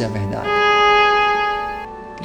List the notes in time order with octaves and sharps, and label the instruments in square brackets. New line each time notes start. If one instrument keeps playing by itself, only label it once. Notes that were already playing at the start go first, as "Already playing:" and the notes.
[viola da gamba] G#4